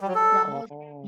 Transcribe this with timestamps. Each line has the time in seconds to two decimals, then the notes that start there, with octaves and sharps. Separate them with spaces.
0.01 G3
0.08 F#3
0.15 A4